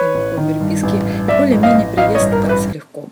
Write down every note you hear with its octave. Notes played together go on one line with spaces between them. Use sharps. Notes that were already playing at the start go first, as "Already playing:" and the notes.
Already playing: B4 C#5
A1
D#3
G2
A1
G2
G2 D5 E5
A1
D#5 F5
A1
A1 D#5 F5
C#5 D#5
G2
A#4
A1
B4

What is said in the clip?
ними по переписке, и более-менее переезд дался легко